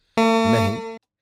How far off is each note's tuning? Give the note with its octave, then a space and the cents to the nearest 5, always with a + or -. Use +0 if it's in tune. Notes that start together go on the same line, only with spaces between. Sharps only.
A3 +45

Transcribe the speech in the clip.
नहीं